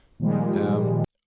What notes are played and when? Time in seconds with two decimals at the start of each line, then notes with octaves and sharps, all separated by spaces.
0.20 A#2 D#3 F3 G3 G#3